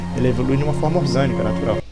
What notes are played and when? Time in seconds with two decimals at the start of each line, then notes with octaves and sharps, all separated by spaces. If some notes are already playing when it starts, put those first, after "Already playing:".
Already playing: F2 C#3 F3 A#5 C6
0.36 A#5
0.78 A#5
1.21 C#5